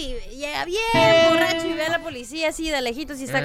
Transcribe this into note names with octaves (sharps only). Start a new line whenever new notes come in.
E4